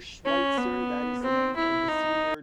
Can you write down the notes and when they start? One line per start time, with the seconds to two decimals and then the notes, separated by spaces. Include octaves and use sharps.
0.25 C#4
0.57 B3
1.22 C4
1.56 E4
1.88 D#4